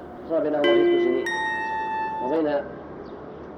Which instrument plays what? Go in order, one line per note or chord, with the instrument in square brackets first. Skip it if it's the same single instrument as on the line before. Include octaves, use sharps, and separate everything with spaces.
[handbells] F4
[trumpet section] A5 [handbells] A#6